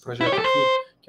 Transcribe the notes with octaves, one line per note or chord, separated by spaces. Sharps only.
E4
C#5
G4
A4
C5